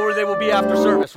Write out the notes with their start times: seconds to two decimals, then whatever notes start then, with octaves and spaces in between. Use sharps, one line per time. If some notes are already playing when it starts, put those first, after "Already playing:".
Already playing: D5
0.22 D2
0.52 G3 C5
0.71 D#4
0.82 D3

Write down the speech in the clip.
where they will be after service,